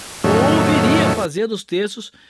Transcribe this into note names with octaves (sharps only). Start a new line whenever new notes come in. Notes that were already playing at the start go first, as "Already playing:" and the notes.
F2 A2 D#3 F#3 A3 C#4